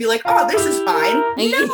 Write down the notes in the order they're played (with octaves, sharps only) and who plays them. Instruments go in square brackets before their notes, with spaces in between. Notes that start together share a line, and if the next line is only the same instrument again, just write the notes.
[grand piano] F4 A#5
E4 G4
[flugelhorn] A#4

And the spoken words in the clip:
be like, oh, this is fine. No.